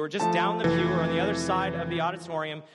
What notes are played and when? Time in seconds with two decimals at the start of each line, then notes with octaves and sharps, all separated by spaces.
0.20 F3 A3 A5
0.64 F1 E3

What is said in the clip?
or just down the pew or on the other side of the auditorium